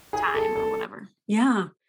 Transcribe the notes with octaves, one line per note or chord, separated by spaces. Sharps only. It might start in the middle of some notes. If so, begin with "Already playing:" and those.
G#4
A4
A4